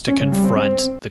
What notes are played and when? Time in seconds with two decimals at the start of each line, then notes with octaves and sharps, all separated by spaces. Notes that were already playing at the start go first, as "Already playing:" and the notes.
0.08 C#4
0.20 C#3
0.32 G3
0.44 C4
0.56 C4